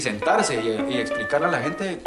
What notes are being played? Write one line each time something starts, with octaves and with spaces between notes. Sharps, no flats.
B4
E5
E5
C#4
D5
D5
D5
D#5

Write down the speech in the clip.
sentarse y, y explicarle a la gente